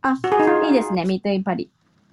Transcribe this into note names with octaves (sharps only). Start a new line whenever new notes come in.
F#4
G#4
D#4
F4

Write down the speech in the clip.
いいですね、ミッドインパリ。